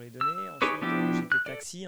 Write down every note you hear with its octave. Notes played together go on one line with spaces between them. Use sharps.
E6
D#4 G4 G#4 B4 C#5
F3 B3 D4 E4 G4
F#6
A4 D5